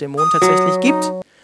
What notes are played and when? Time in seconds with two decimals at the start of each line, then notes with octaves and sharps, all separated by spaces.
0.18 D#6
0.42 F#3
0.86 D#4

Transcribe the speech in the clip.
Dämonen tatsächlich gibt